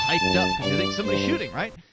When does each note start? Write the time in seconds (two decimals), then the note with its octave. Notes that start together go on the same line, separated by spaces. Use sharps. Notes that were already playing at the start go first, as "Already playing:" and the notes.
Already playing: A5
0.21 F#2
0.62 G2 D5
1.04 G2 C5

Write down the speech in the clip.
hyped up because they think somebody's shooting, right?